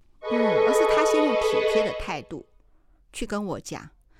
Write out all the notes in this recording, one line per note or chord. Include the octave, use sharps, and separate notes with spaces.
G#4 A4 B4 D#5 C#6